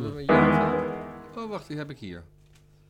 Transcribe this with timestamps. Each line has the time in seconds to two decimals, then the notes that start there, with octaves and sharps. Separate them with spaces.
0.29 E2 D#3 G#3 B3 E4